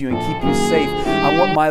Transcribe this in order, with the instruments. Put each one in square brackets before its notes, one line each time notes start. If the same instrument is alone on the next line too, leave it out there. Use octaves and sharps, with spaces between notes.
[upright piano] A#1 A#2 F3 [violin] A4
[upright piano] F#1 F#2 D#3 F#3 A#3 [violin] G#4
[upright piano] D2 D3 F3
[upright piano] G2 D#3 G#3 C#4 E4 [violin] G4
[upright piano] D3 G3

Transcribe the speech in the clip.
you and keep you safe. I want my